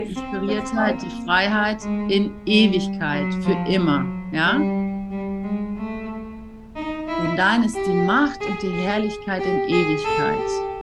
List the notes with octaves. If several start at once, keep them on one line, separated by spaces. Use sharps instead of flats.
C4
C4
A#3
A3
G#3
G3
F#3
F3
F#3
G3
G3
G#3
A3
D#4
E4
G4
G#4
G#4
G4
G#4
A4
G4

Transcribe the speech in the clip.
Inspiriertheit, die Freiheit in Ewigkeit, für immer. Ja? Denn dein ist die Macht und die Herrlichkeit in Ewigkeit.